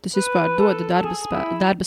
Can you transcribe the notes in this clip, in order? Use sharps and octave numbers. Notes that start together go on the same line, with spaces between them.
B4
A4
A4
G#4
E4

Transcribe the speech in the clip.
tas vispār dod darba, spē darba